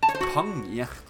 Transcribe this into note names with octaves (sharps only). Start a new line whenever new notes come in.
A5
C#5
C5
F#4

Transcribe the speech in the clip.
pang i hjertet,